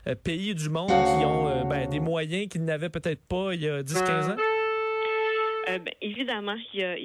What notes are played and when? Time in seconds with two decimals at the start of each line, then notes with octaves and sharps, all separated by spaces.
0.88 D2 C#3 F#4 C#5 F5 F#5
3.94 F#3
4.38 A4